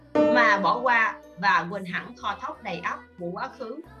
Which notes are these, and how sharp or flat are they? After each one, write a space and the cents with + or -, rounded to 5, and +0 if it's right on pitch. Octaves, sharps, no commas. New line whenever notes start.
D4 +45 A4 +10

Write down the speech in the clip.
mà bỏ qua và quên hẳn kho thóc đầy ắp của quá khứ